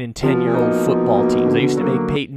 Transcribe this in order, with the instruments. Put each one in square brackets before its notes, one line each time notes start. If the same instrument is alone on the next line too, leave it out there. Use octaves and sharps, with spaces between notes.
[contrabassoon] C3 [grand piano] F3
[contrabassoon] B2
A#2
[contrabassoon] B2 [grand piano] A#3 D#4
[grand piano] F3
A#3 D#4
D3
F#3 A#3